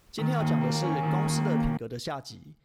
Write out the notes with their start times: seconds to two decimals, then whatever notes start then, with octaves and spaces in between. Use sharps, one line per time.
0.19 D#3
0.40 D#2
0.61 A#3
0.82 C#4
1.03 D#3
1.25 D#2
1.46 A#3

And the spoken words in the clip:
今天要讲的是公司的品格的下集。